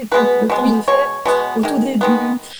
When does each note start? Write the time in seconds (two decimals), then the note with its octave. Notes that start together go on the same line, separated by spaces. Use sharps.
0.12 B2 G#3 B3 B4
0.50 B2 G#3 B3
0.88 B2 G#3 C#5
1.25 B2 G#3 B3
1.63 D#3 G#3
2.01 D#3 G#3 B3